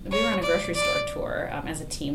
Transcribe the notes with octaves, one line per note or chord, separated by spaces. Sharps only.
C#5
D5
D5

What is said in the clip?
we were on a grocery store tour um, as a team.